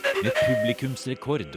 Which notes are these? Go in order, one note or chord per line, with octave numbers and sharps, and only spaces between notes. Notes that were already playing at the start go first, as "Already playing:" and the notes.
C#5
G4
C5
D#5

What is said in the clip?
med publikumsrekord